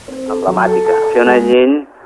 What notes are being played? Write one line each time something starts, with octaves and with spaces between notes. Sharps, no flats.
C4
A4
F#3
A4
A4
A4
G#3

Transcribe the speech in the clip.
emblemàtica, fer una llei